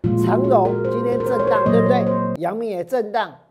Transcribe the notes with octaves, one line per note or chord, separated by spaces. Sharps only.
A#2 F3 G#3 F4
F#4
G#4
A#4
C5
C5
A#4
C5
C#5
C5
C#5
A#2 F#3 A#3 D#5
C#5
C5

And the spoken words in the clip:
长荣今天震荡，对不对？阳明也震荡，